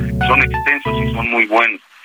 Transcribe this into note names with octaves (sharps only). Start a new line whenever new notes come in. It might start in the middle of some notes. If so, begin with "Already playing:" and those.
Already playing: C#2 B2 F#3 A3
F#5
A5
C#2 B2 A3 B5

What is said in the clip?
son extensos y son muy buenos.